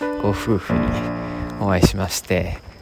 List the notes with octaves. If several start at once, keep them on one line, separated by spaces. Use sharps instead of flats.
D4 B4
A#1 A#3 D4 G#4